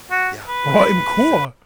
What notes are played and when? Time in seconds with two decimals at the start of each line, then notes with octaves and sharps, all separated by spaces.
0.11 F#4
0.47 B4